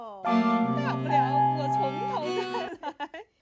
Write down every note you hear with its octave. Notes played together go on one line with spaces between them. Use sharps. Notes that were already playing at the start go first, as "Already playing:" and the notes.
F#3 A3 A#3 F5 A5 D6
C3
G#5 A5
G3
B3 F#4